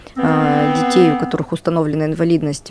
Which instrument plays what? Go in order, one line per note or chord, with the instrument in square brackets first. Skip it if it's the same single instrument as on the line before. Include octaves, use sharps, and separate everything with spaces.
[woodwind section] B3 C4